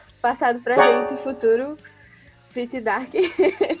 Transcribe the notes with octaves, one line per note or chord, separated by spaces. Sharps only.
G#4 C#5 D5 F#5 G5 A#5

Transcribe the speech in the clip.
passado, presente e futuro, Fit Dark.